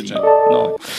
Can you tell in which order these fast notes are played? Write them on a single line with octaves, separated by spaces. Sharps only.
D#5 D5 A4 A5